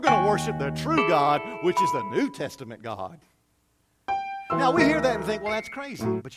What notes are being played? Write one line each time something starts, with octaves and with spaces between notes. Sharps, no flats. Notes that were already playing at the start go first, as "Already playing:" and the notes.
D#2 F#4 G5 G#5 C#6
E4 G#4 A4
B5
G5
E3 C6 E6
D2 E3 A#4 D#5 A#6
C7 C#7
A2 F#3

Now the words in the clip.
going to worship the true God, which is the New Testament God. Now, we hear that and think, well, that's crazy. But